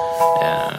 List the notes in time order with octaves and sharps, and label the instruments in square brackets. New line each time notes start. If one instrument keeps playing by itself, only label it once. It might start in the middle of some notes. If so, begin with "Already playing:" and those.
Already playing: [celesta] B4 E5 G#5 B5
B4 E5 G#5 B5